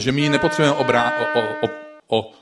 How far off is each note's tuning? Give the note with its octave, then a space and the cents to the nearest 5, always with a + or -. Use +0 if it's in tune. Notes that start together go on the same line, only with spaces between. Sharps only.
D#4 -40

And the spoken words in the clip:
že my ji nepotřebujeme obrá- o, o, o, o,